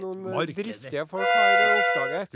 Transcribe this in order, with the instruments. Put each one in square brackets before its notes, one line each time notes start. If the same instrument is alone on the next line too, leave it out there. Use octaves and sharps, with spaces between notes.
[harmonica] B4 [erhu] F5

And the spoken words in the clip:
noen marked, driftige folk har oppdaget.